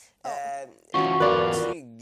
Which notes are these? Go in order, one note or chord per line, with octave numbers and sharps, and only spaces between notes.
E3 C#4 F4 F#4 F#5 C#6
E2 F4 A#4 B4 D5